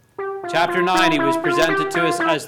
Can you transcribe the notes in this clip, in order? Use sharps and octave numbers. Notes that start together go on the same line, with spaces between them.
G4
F4
F4
E4
E4
F4
G4
F4
E4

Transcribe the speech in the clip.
In chapter 9, he was presented to us as